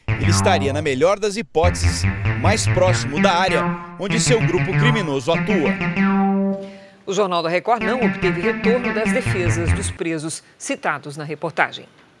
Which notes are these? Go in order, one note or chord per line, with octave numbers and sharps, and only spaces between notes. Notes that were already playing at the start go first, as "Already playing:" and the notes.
A2
G2
F2
F2
G2
A2
G2
A2
A#2
G3
F3
E3
D3
C#3
C#3
D3
F3
G3
G3
F3
G3
A3
G3
F3
A3
G3
A3
G3
A#2
A2
F2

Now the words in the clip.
ele estaria, na melhor das hipóteses, mais próximo da área onde seu grupo criminoso atua. O Jornal da Record não obteve retorno das defesas dos presos citados na reportagem.